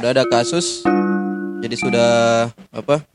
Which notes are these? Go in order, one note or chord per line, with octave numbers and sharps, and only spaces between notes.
F4
G3 D4 F4 F#6
G3 D7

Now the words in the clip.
Sudah ada kasus. Jadi sudah apa?